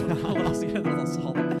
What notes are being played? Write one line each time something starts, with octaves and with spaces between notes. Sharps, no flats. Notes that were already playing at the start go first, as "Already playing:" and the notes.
Already playing: G#2 G#3 B3 E4
G#2 G#3 B3 E4
E2 D3 F3 B3 E4
D3 F3 B3 E4